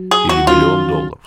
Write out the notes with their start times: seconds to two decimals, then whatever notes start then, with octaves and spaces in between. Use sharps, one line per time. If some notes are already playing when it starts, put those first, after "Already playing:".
Already playing: F#3
0.11 G#4
0.29 F#4
0.47 D#3 F#3 C#4 F4 F#4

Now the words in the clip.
или миллион долларов.